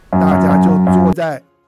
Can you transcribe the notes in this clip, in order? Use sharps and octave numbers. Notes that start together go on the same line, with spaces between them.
F#2
F#2
F#2
F#2
F#2